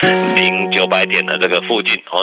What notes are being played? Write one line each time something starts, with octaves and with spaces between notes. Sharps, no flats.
F#3 A#4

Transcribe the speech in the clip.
零九百点的这个附近哦。